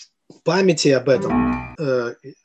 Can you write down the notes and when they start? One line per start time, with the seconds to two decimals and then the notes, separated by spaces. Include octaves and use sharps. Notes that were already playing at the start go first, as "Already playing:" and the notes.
1.14 G3
1.30 B1
1.53 D7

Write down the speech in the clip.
памяти об этом э,